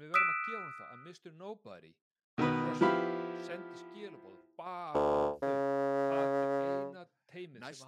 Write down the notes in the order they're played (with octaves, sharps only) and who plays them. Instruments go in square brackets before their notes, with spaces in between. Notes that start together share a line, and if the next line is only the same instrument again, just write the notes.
[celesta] D#6 E6 F#6 B6 D7 E7
[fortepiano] B2 D#3 B3 B4
F3 B3 E4 G4 F5 B5
[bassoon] D2
C#3